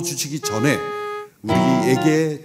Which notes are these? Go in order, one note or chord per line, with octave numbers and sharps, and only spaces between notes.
G#4
D#3 F#3 E4
F4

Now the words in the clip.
주시기 전에 우리에게